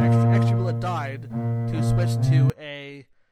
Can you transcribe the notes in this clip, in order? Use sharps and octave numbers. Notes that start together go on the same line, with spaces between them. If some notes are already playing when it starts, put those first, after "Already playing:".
Already playing: A#2
A#2
A#2
C3